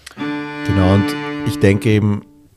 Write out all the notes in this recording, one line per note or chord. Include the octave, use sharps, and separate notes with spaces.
D3 D4